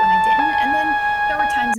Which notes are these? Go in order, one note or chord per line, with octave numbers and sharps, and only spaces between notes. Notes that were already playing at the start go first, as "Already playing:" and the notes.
Already playing: A5
G#5
G#5